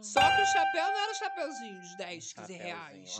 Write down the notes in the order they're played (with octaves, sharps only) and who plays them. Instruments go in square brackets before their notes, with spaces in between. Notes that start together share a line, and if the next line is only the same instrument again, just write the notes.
[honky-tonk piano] G5 F7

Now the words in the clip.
Só que o chapéu não era o chapéuzinho de 10, 15 Chapéuzinho, reais.